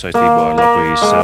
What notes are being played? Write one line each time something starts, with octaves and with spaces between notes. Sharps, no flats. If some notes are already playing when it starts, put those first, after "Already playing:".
A#3
A#3
G#3